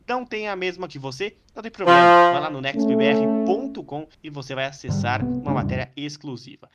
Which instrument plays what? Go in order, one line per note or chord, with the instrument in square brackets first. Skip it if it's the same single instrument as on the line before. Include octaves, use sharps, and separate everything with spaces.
[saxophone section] F3
[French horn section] A3 C#4
[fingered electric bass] G#2 D3 D#3 G3
G#2
C2 B3
G1 C#3 A3 D4
E2 G#2 C3 G3